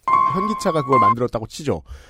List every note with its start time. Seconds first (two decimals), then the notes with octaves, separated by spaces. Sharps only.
0.08 C6
0.13 C#6
0.93 C6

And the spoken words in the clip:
현기차가 그걸 만들었다고 치죠.